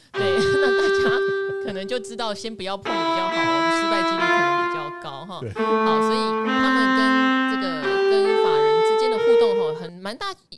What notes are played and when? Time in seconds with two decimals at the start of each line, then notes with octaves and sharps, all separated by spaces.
0.14 G4
2.85 E4
3.31 E4
4.20 F4
5.56 A3
6.46 C4
7.82 G4
8.27 A4
9.17 A#4